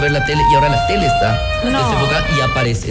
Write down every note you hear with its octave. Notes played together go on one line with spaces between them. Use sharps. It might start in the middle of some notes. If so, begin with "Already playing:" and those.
Already playing: G5
A#5
F5
F5
D#5
D#5
D5